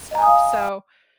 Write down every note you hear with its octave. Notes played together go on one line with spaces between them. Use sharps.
D#5 F5 G#5 A#5 D#6